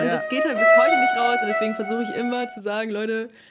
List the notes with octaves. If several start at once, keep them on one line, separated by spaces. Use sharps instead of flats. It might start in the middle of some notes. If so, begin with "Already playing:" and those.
Already playing: D#5
E5
F#5
F#5
E5
F#5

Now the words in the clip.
Und das geht halt bis heute nicht raus. Und deswegen versuche ich immer zu sagen, Leute,